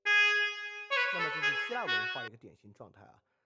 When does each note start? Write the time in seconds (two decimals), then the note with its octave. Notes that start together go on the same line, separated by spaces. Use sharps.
0.06 G#4
0.91 C#5
0.97 B4
1.19 A4
1.42 G#4
1.88 F#4